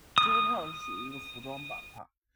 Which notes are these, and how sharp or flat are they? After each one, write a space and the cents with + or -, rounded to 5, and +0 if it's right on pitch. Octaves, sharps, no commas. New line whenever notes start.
D#6 -15